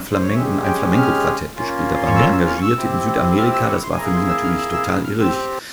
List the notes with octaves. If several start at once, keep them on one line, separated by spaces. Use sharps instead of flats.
C5
C#5
G#3 C#4 G4 E5
G5
F6
A#3 C#4 F4
C6
C#6
E6
E6
F6
C#6
E6
C4 E4 G4
F6
E6
C#6
C6
G#5
A#3 E4 G#4 A#5
C6
E6
F6
E6
E6
F6
E6
F6
C4 G4 E6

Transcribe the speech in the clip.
Flamenco, in einem Flamenco-Quartett gespielt. Da waren mhm. wir engagiert in Südamerika. Das war für mich natürlich total irre. Ich,